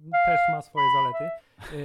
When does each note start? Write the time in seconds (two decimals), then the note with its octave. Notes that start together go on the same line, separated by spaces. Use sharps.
0.13 F5
0.77 B5
1.13 E5